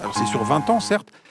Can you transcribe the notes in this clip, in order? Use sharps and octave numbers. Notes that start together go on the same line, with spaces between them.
B5
G#2 G#5 C6